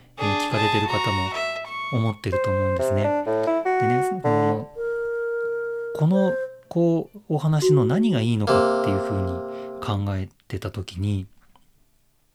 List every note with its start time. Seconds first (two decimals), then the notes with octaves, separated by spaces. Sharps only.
0.18 D4 G#4
0.52 G#4 A5
0.87 F#4 A#5
1.33 E5
1.67 C#6
2.32 C5
2.79 C3
3.04 D4
3.26 A2
3.47 E4
3.65 F#4
4.24 D3
4.77 A#4
6.13 C5
7.62 F#4
8.47 C3 A#3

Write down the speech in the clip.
聞かれてる方も思ってると思うんですね。でねこのこのこうお話の何がいいのかっていうふうに考えてた時に、